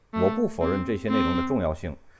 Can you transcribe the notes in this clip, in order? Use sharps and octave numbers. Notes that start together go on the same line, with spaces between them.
A3
C4
C4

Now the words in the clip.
我不否认这些内容的重要性。